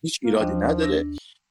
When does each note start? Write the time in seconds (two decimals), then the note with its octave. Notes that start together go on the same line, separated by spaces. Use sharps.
0.24 A#3
0.40 D#2 F3 D4 D#5
0.82 D4 E6 A#6